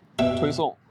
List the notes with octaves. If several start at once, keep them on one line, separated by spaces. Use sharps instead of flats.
B2 E5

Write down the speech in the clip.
推送。